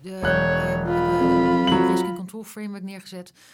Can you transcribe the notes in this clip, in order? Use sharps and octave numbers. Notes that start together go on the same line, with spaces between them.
E1 C#5 F#6 G6
F4 B5
F2
F#3 F#7